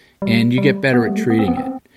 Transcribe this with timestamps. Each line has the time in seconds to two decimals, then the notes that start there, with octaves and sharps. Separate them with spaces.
0.22 G3
0.58 G3
0.94 B3
1.02 A3
1.09 G3
1.18 A3
1.30 B3
1.39 C4
1.48 B3
1.57 C4